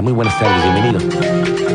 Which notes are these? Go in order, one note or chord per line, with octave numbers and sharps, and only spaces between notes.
G5 D6
A4 B4 C#5 F#5
G#5